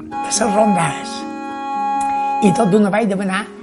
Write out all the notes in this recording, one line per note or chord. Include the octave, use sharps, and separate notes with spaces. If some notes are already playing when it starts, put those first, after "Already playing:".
C#4 G#5